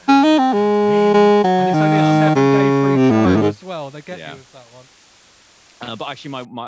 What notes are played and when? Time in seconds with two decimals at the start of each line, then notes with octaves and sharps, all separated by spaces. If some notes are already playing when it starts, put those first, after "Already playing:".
0.08 C#4
0.24 D#4
0.39 C4
0.53 G#3
1.14 G#3
1.44 F#3
1.74 D#3
2.36 C#3
2.96 C3
3.11 A2
3.26 F#2
3.36 A2
3.42 G#2